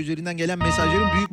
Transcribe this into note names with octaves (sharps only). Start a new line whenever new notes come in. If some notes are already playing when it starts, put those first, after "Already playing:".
E2 A#2 D#5 A#5
E2 E3 G3
E2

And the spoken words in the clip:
üzerinden gelen mesajların büyük